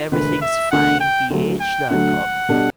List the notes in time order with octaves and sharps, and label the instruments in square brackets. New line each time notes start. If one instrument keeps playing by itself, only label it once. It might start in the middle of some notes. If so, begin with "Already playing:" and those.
[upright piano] E1 D2 D3 [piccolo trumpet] B4
[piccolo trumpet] E5
[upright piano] E1 D2 D3 [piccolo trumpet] F#5
[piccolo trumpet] G5
[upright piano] D2 D3 F#3 A3
[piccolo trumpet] G5
[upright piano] D2 D3 F#3 A3 [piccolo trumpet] F#5
[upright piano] B2 G3 D4 A4